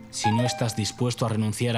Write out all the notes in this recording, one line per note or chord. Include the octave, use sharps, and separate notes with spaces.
G#5
A#5
D#5
G5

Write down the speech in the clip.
si no estás dispuesto a renunciar